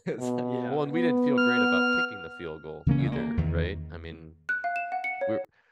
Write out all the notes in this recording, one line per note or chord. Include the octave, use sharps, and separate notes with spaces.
B2
B3
F6
C#3 E3 A#3 C#4
A#3
E2 D#3
F#6
F5
E7
F#5
C#7
C#5